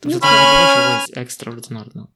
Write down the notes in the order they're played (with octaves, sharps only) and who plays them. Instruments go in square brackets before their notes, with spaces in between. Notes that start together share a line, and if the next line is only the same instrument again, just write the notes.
[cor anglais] C#4 [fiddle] G#5 F6 [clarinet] B5